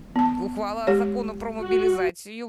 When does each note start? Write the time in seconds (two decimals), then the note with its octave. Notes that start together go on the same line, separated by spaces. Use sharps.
0.16 B3 A5
0.87 G#3 G4 C#5
1.60 F#4